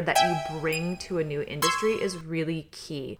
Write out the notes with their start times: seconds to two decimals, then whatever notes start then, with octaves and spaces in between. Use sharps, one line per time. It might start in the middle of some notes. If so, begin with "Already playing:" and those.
0.15 E5 G5 G#5
0.72 D#7
1.62 C6 C#6 E6 G#6